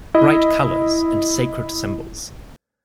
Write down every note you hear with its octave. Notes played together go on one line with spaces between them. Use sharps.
E4 D#5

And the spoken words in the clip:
bright colours, and sacred symbols.